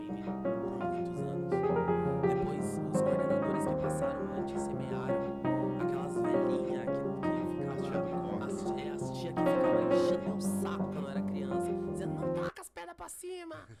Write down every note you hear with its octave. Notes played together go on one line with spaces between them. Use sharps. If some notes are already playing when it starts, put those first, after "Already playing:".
Already playing: D#4
C2
C2
A#2 C#4
G3
F2 F4
F2
C#3
F3
F1 G4
G#4
F1
A#4
F2 G#4
C#3
A#1 G4
G3
G#2
D#3
G#1 C4
C#4
G#1
C#4
G#2 C#4
D#4
G3
D#4
D#2 C4
D#2
D#3 C#4
G3
C#2
C#2
C3
G3
C#2 C#4
C#2
C3 D#4
G3
A#1 F4
A#1
A#2 F4
D#4
G3 C#4
C4
C#2
C#2
C#3 C#4
G3
F2 D#4
F2
C#3
G3
A#1 C#4
A#1
G#2
G3
C#2
C#2
C3
F3
A#1 D#4
C#4
A#1 C4
D#4
A#2 C#4
C4
F3 C#4
C4
G1 C#4
G1
G2
G3
G1
G1
G2
F3
F1 F4
G3
D#2
D#3
F2 C4